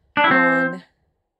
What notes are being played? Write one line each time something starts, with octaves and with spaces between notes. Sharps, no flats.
D4
E4
C4